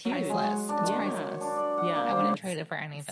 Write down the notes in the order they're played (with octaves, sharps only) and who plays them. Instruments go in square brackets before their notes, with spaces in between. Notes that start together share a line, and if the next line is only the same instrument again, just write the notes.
[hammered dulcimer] F#3
G#3
F#4
D4
D#3
C#5
D4
D5
F#5
A#3
C5